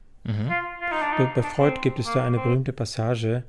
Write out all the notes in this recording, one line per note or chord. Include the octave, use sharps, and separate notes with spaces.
F4
F4
D#4
D4
D#4
D4
C4
A#3
C4